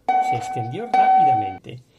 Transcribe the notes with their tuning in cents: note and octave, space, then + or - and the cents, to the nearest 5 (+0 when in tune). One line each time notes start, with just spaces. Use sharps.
F#5 +30
F#5 +45